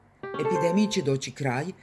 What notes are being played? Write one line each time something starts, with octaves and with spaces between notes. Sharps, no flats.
G4
C#4
A4
C5